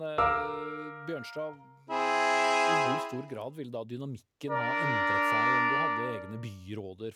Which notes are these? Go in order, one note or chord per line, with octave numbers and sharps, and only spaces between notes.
A#4 F5 D6 E6
C4 E4 G#4
D4 A#4 D5